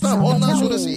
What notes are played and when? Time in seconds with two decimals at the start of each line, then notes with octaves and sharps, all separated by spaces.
0.02 G3
0.20 D#3
0.36 G3
0.53 C4
0.70 C4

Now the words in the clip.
Tamam Sohbet ondan sonrası iyi.